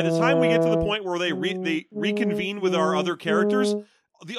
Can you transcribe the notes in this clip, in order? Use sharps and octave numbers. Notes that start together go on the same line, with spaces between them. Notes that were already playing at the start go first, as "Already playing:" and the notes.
Already playing: E3
F#3
G#3
F#3
G#3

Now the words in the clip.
the time we get to the point where they re- they reconvene with our other characters, the